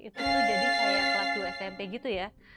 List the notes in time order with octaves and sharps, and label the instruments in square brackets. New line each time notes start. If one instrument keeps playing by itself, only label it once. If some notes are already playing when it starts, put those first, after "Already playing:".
[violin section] C#4 F5 F6 A6 C7